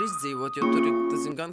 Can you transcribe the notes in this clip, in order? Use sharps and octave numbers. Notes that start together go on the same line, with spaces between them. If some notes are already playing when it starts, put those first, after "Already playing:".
Already playing: D#6
A#3 C#4 F4 G#4 C#6